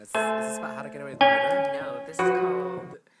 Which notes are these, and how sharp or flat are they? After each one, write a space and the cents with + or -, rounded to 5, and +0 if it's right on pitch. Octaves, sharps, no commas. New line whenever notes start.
A3 -5 C5 +0 G#5 +40
C#4 +0 G#5 -30
F3 +40 F#4 +0 B4 +0